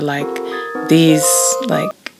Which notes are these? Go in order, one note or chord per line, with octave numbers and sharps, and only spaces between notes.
C4 F4 G4 A4 A#4
A#4 D#6 G#6 A6
C4 D#4 B4
C5 F5
A#4 C5 C6 D#6
D#5 D6 D#6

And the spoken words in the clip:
like these like